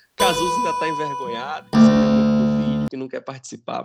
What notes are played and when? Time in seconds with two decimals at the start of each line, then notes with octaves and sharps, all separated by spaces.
0.20 B4
1.73 D2